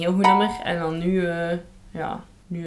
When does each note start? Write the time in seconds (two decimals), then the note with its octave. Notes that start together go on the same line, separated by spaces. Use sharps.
0.24 F#5 A#5 B5